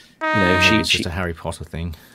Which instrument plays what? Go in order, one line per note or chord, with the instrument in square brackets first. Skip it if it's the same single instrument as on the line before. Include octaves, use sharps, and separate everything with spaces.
[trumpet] D#4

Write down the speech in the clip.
you know, she, it's she just a Harry Potter thing.